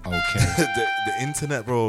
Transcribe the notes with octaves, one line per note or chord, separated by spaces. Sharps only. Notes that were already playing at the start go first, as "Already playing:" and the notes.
F5
G5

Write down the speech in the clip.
Okay. the the internet, bro.